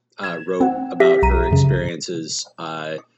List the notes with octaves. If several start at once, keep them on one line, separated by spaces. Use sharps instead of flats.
G#6 E7
C4 F#5
G4 E5 A#6 B6
B1 A#5 D#7
F#2 C#3